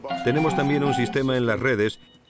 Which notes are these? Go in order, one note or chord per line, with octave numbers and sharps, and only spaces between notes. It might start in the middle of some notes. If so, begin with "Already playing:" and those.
F2 F5
C#3
G5
F#3 G#5
F#3 G5
A3 F#5